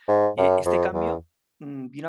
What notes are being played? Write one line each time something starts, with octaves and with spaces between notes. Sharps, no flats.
G#2
F#2
F2
E2